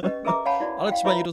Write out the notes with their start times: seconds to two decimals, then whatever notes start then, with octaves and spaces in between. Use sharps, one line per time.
0.03 C#4 G4 B4 D#5
0.25 G#4 A#4 B4 E5 A#5 D6
0.46 C#5 F5 F#5 G#5 A5 B5
0.60 E4 F#4 D5
0.87 F5 G5
1.05 E4 B4 C#5 E5 A#5 B5